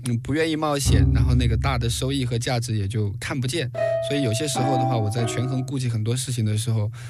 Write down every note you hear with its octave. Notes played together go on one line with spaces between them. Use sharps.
C#2 F#2 C3 C#4
D#5 E5
C#4 E4 D5 G5
D#4 F#4 F5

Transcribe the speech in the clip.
不愿意冒险，然后那个大的收益和价值也就看不见。所以有些时候的话，我在权衡顾及很多事情的时候，